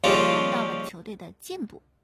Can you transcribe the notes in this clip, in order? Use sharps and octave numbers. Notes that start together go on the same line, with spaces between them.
D#2 C#3 F3 G3 F4